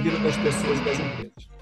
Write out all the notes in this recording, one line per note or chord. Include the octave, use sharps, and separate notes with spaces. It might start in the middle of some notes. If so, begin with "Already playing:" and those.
Already playing: G#3
A4 C#5
F2 B4 D5
A4 C#5
B3 G#4 B4
A4 C#5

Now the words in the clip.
vida das pessoas e das empresas.